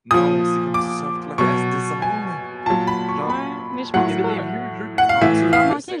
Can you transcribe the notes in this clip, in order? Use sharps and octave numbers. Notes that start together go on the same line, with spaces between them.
A#2 F3 D#6
D6
B2 F#3 C#6
G#5
A#2 F#3 A5
B5
C#6
B5
A2 F#3 F#5
F#5
F5
A2 E3 E5
F5